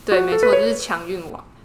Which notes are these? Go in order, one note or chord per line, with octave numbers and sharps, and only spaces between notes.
F#4
A4
B4
C#5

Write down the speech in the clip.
对，没错，就是强运王。